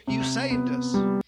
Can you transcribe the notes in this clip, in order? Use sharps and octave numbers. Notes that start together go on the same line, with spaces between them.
C3
B3
G3